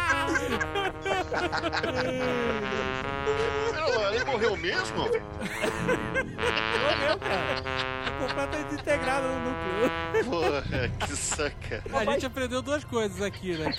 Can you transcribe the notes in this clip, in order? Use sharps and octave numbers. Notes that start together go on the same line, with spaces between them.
C#4
D#3
D#3
D#3
C#3
C3
C#3
C3
A2
G#2
A2
A2
C3
C3
C#3
E3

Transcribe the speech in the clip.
Pera, ele morreu mesmo? Morreu, cara. Completamente desintegrado no núcleo. Porra, que saca. A gente aprendeu duas coisas aqui, né?